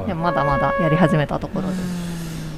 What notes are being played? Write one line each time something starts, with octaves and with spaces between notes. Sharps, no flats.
C#5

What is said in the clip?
でもまだまだやり始めたところです。